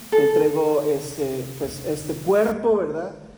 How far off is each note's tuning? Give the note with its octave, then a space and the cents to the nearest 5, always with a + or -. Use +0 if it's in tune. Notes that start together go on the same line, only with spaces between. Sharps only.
A4 -15